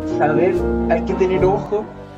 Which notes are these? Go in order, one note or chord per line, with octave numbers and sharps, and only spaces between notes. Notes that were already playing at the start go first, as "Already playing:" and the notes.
Already playing: A#3 D#4
A#2
F3
A#3
A#3
F#3
D3